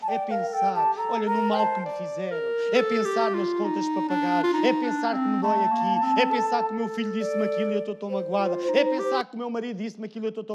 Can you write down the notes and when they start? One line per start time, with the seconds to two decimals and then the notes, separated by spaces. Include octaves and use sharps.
0.02 A5
0.08 D5 G5
0.30 A#4 F5
0.53 A4 G5
0.75 G4 A5
0.97 A4 A#5
1.27 A#4 A#5
1.52 G5
1.56 C5 A5
1.86 D5
2.31 A#4
2.75 A4
3.05 G4
3.35 F4
3.64 D#4
4.09 D4
4.43 F4
4.54 D#4
4.84 D4
5.12 C4
5.42 A3 A5
5.72 A#3
6.02 C4
6.31 A4
7.20 D5
8.09 C5
8.39 F4
8.69 D#4
8.99 G4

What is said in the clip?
É pensar, olha, no mal que me fizeram, é pensar nas contas para pagar, é pensar que me dói aqui, é pensar que o meu filho disse-me aquilo e eu estou tão magoada, é pensar que o meu marido disse-me aquilo e eu estou tão